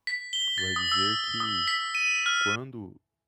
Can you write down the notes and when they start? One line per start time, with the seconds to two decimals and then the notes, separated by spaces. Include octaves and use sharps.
0.07 B6
0.33 G7
0.58 A6
0.76 D#6
0.92 E6
1.40 D#6
1.68 B6
1.95 D#7
2.26 F6